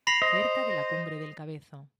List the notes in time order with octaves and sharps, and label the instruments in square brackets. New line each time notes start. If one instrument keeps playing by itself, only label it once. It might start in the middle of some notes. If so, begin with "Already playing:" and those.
[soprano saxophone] B5 [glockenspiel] A#6 C7 F7
[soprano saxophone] C5 [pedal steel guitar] D#5